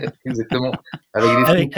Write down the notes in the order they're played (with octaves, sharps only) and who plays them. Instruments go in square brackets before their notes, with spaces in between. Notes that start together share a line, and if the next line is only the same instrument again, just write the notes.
[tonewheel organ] D#5 [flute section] C6 E6